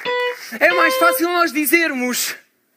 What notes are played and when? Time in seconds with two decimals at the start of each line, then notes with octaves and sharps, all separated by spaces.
0.06 B4
0.71 C5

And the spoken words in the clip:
É mais fácil nós dizermos,